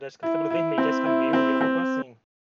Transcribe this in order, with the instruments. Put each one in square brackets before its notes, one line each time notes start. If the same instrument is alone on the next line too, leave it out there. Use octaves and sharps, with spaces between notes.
[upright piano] E4
E4
C4
E4
C4
C4